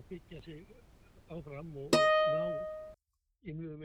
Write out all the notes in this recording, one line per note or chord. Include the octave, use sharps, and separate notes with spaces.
D#5